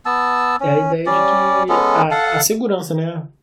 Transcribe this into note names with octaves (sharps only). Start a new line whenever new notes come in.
B3 A5 E6
C#4
G3 C#4 D5
G#3 B3 C#4 A4
A4 F5 F#5 A5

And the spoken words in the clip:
É a ideia de que a, a segurança, né?